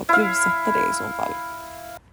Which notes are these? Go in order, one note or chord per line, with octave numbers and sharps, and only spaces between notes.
E4 F5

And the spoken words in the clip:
att ljussätta det i så fall.